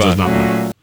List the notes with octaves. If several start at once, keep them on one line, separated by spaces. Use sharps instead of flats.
A#2 F#3 A3 C#4 F#4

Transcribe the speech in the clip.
Alonzo's not mine.